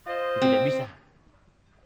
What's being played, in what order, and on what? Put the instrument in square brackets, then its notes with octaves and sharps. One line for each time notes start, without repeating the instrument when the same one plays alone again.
[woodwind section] F4 C5 D#5
[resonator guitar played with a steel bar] C4